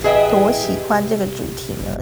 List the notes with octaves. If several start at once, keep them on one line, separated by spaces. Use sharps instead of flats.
G#4 B4 D#5 E5 G5